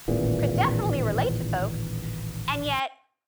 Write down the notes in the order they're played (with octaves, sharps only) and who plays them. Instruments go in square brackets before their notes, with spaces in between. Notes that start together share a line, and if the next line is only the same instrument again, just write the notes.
[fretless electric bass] D#1 A1 E2 A#2